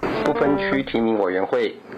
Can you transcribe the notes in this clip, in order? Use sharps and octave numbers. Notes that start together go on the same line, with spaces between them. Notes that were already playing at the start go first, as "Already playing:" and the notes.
A3
D4
A#3
G3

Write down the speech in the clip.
：“不分区提名委员会